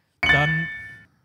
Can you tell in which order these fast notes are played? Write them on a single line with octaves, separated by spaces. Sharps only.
C#7 F#7 A6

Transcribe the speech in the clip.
dann